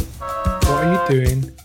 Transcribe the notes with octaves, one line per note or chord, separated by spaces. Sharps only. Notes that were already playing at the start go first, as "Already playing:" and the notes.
D#4 C#5 E5
F4 C5